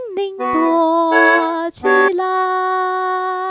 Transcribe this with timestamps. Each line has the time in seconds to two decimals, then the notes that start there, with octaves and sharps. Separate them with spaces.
0.39 B3 F#4 B4
1.11 E4 A4 C#5 F#5
1.83 B3 D4 F#4 C#5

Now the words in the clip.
灵躲起来。